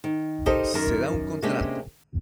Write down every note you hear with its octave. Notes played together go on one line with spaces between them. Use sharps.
D#3
D#4 G4 A4 A#4 C5 D#5
F#2 D#3 A#4
C3 G#3 A#3 C#4 D4 G4